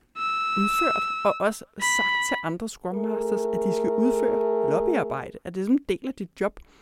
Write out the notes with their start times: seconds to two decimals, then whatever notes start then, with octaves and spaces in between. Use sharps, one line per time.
0.17 E6
1.81 B5
2.94 A3 G#4 A#4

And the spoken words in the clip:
udført, og også sagt til andre Scrum Masters, at de skal udføre lobbyarbejde. At det er sådan en del af dit job,